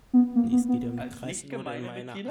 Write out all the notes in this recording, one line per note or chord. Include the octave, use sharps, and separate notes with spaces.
B3
A#3
B3
B3